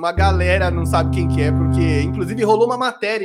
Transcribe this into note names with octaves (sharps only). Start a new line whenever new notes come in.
E2
C3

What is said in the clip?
Uma galera não sabe quem que é, porque inclusive rolou uma matéria